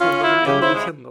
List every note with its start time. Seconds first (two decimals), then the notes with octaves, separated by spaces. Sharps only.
0.01 C#4 F4
0.23 E4
0.46 C#3 G4
0.61 E4 C5
0.75 G#3